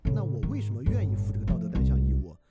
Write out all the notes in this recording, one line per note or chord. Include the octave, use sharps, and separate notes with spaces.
A2 C#3
G#2 D#3
G1 A2
F3 A3
C2 F4